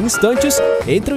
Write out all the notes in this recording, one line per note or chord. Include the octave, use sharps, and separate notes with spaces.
F6
C#5 A5
A#4 D#5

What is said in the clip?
instantes, entram